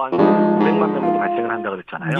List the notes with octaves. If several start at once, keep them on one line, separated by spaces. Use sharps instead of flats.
F2
G2 F3 G#3 D#4
G#2
F4